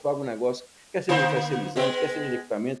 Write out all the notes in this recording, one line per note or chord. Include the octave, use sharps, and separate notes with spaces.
D3 A#3 C5
G#3 B3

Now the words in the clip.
para o agronegócio, quer seja de fertilizante, quer seja de equipamento,